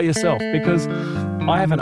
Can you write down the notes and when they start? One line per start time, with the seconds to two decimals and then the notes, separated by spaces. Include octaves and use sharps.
0.16 A3
0.40 A3
0.65 D3
0.90 F3
1.15 G2
1.41 D#3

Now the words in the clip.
yourself because I haven't